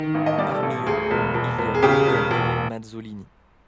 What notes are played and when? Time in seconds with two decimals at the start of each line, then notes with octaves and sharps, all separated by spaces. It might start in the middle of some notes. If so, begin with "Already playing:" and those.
Already playing: D#3
0.14 A1
0.26 D#5
0.38 G3 D5
0.55 A4
0.63 A1
0.87 D2 G#4
1.11 E1
1.34 E1
1.58 E1
1.75 G#4
1.83 C#3 G4
2.07 E1
2.31 E1